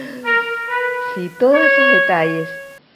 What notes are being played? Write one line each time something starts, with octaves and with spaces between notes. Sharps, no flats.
A#4
B4
C#5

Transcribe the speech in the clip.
sí, todos esos detalles,